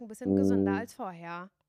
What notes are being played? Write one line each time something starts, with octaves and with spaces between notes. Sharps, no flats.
G2